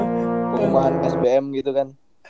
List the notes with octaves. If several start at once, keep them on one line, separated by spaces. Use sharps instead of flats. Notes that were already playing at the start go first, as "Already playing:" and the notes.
Already playing: A#2 F3 A#3
F2 C#3 E3